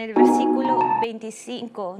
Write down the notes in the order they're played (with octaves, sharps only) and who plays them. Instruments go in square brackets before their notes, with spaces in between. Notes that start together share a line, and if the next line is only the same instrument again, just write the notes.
[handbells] B3 D#4 F#4 G#5
A#5
A5